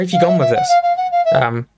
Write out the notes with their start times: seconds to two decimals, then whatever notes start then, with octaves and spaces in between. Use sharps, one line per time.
0.12 F5
0.27 E5
0.40 E5
0.54 F#5
0.68 F5
0.82 F5
0.96 F#5
1.11 F5
1.25 E5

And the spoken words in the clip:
have you gone with this? Um